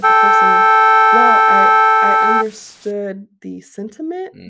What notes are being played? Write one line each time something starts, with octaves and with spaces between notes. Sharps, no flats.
A4 G5